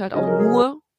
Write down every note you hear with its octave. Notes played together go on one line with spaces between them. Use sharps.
C#3 F#3 C#4 D#5
A#4
G#4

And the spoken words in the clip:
halt auch nur